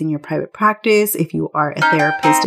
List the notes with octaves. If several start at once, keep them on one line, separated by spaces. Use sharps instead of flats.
C#4 D#4 F6 G6
G5
C4 D#4 G5 C6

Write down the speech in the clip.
in your private practice, if you are a therapist